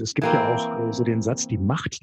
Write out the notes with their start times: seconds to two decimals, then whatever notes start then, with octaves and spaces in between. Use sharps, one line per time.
0.22 E3 A#3 C4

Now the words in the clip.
es gibt ja auch äh, so den Satz, die Macht